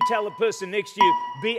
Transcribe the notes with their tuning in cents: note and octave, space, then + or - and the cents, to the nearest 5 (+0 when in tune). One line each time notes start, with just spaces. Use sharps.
B5 +10
B5 -30